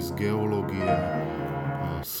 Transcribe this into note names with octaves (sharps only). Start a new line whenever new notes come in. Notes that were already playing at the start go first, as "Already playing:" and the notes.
Already playing: C#2 C#3 F3
C#2
C#2
C#2
D#5
D#2 F5
D#2
C#3
C#3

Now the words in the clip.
z geologie, z